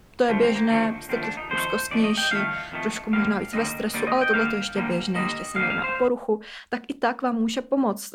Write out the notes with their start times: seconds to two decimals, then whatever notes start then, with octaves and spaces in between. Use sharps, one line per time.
0.29 D#2 D3 F3 A3
0.43 C4
0.56 A#3
0.70 D#2 D3 F3 A3
1.09 D#2 D3 F3 A3 C4
1.23 D4
1.37 D#4
1.50 F2 D#3 A3 C5
1.91 F2 D#3 A3 D5
2.04 D#5
2.17 G5
2.31 F2 D#3 A3 F5
2.72 F2 D#3 A3
3.13 D#2 D3 G3 A#3 F5
3.53 D#2 D3 G3 A#3 D#5
3.93 D#2 D3 G3 A#3 D5
4.07 D#5
4.21 G5
4.34 D#2 D3 G3 A#3 F5
4.75 D#2 D3 G3 A#3
5.15 D#2 D3 G3 A#3 D#5
5.56 D#2 D3 G3 A#3 F5
5.70 F5
5.84 C5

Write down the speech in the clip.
to je běžné, jste trošku úzkostnější, trošku možná víc ve stresu, ale tohle to ještě je běžné, ještě se nejedná o poruchu, tak i tak vám může pomoct.